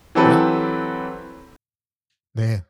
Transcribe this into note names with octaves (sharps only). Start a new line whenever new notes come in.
E3 F#3 C4 G4 A4 B4